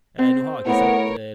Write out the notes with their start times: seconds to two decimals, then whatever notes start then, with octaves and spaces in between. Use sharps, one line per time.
0.19 C4
0.66 A2 B3 A#4 C#5